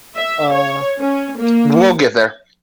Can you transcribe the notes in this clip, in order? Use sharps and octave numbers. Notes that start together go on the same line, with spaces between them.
E5
C#5
C#4
A#3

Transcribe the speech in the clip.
Uh, We'll get there.